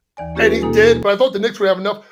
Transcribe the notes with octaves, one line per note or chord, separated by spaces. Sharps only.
D#2 E3 D5 G#5
A#3 C#4 F4 G4 G#4 B4
D#2 B2 A#3 D#4 A4 G#5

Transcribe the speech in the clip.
and he did, but I thought the Knicks would have enough.